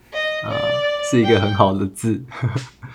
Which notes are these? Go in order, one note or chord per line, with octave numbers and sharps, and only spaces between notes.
D#5
D5
G5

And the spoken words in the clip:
啊，是一个很好的字。